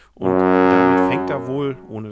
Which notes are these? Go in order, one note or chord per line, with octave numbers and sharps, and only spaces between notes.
F#2